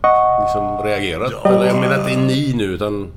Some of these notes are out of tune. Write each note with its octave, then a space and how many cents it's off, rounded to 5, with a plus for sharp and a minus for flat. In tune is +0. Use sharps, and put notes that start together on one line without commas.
D#5 +0 F#5 +0 C#6 +0
G3 -40 G4 +0 D#5 -40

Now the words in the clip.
liksom reagerat? Ja. Eller jag menar inte ni nu utan...